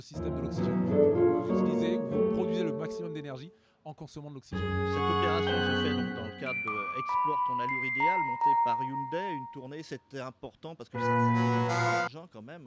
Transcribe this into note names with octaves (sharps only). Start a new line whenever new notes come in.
D#2 E3 F3
B2 E3 F#3 G3 B3 C#4
D4 G#4 A4 C5 D5
C#4 F4
G#3 A#3 F#4 C#5
A3 G4 C#5
F#2 G#4
F#5 C#6
B3 C5 G5 F#6 B6
D7
D6
B5
C7
A#5
A#5
A#2 B4
F#3
F3 B3 F5